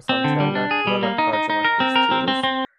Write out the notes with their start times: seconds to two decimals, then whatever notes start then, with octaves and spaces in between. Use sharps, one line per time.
0.09 C4
0.24 D3
0.40 G3
0.55 D4
0.71 G#4
0.87 G3
1.03 A#3
1.18 D#4
1.33 D#4
1.50 D#4
1.65 A#4
1.80 C4
1.96 A#4
2.11 C4
2.28 C4
2.43 C4